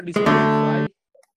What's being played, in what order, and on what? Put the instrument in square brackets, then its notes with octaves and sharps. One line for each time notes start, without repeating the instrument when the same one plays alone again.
[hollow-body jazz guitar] G#3
[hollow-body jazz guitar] D3 F#3 [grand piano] A3